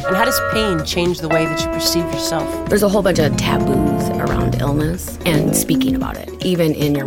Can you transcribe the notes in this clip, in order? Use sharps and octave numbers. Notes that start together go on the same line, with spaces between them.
C#5 D#5 E6 F6
E4 E5
A1 B2 F3 G#3
A3 F4
F#1 B1
G#1
C4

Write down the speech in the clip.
And how does pain change the way that you perceive yourself? There's a whole bunch of taboos around illness and speaking about it, even in your